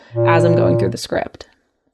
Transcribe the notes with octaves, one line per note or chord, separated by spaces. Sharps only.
A#2